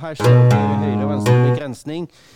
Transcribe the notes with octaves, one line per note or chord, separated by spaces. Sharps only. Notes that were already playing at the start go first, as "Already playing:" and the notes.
G#2
B2
G#2
B2